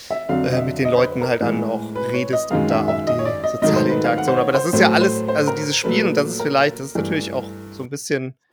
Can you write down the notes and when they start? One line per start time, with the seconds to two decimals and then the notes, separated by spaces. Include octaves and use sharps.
0.11 E5
0.29 F2 D3 F#3 F5
0.52 D#5
0.57 E5
0.85 D#5
0.97 C5
1.03 B4
1.21 A#4
1.40 A2 E3 G#3
1.95 B4
2.14 C#5
2.33 D#5
2.51 F#2 D#3 G#3 F5
2.70 E5
2.88 E5
3.07 D#5
3.19 C#5
3.25 D5
3.44 D#5
3.62 G#2 D#3 F#3 A3 D#5
3.76 C5
3.90 B4
4.04 F5
4.18 F#5
4.28 C5
4.36 C#5
4.54 C5
4.73 A2 F#3 A3 C5
5.01 C5
5.28 C5
5.47 A#4
5.84 A#2 F#3 A3 B4
6.40 A#4
6.95 G2 E3 A3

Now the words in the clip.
äh, mit den Leuten halt an auch redest und da auch die soziale Interaktion. Aber das ist ja alles, also dieses Spiel, und das ist vielleicht, das ist natürlich auch so ein bisschen